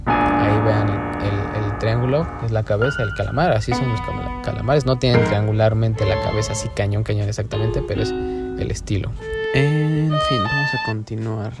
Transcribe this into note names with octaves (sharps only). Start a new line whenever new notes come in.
E1 A#1 D4 G#5
F6 F#6
B3
F2 G#2 A#4 C7
D2 G#2 A4 C#5 C6
F4 G#4 A4
C4 D#4 F#4
A4
D#5
A5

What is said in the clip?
ahí vean el, triángulo, que es la cabeza del calamar. Así son los calamares. No tienen triangularmente la cabeza así cañón, cañón exactamente, pero es el estilo. En fin, vamos a continuar.